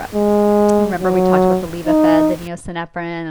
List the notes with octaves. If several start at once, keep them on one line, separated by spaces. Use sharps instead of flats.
G#3
F#3
D#4